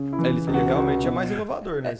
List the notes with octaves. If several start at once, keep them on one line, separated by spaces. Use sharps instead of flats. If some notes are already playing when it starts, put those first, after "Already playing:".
Already playing: C#3
E4
E3
C#2
F#4
C#2 F#4
B2